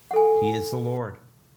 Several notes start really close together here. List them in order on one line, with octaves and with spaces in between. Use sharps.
F#5 A4 G#5